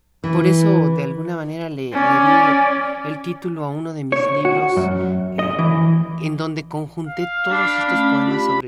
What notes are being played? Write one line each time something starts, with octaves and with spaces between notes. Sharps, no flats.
E3
C#4 D5
C#5
F#4
F#2
D#5
E3
F5
D4 B5
A3 C#4
F4 G4 B5